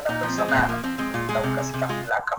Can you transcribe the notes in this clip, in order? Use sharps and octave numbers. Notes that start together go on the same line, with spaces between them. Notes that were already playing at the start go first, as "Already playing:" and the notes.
A#2 D#4
F3
C4
G#3
A#2 C4
F3 A#3
F3 C4
G#3 C4
A#2 F4
G#3 G#4
C3
C3
C3
G#3 F4